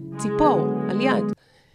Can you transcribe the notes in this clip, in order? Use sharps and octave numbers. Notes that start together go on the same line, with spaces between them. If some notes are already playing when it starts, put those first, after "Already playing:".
Already playing: C#3 F#3 C#4 E4
G#3
D3 F#3 B3
G#3